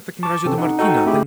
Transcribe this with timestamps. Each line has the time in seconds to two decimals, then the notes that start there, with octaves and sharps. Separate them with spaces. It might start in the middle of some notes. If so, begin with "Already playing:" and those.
0.23 A5 C#6 D6
0.45 C3 C4 C#4 A4
0.58 D#4 F#5
0.79 D#4 F#4 A4 F#5 G5 C#6
1.05 A3 C4 E4 G4 G#4